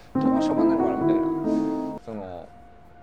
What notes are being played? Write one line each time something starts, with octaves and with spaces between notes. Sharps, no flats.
D#3 C4
C4
D#4
D#4
A3 C4 E4
F#4
D#3 E4
A3 C4 D#4